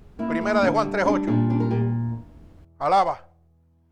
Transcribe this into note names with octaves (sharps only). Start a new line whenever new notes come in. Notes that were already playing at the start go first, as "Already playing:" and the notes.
A#3 E4
A#3
D3 D4
G3
G3 D4
A#2 D4
G3 D4
A#4
A#2 G4